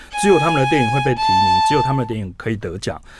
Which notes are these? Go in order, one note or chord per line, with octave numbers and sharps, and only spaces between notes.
G#5
A5